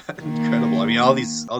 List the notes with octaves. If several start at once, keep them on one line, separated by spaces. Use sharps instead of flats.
D#3 A#3